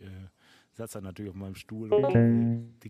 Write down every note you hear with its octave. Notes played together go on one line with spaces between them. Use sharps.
G#3
C3
C#4
F#3
A#2